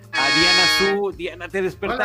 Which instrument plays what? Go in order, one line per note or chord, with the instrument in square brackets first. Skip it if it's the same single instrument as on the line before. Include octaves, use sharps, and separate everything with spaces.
[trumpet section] D#4 A#4 G#5 C#6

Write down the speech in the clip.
a Diana Su, Diana, te despertaste.